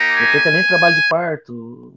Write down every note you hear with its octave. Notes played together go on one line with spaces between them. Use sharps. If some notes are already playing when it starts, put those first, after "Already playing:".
Already playing: A#3 D#4 G4
G#5